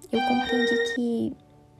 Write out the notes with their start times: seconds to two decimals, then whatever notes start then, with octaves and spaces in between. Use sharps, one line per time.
0.16 B3 G5
0.48 A#4 A#6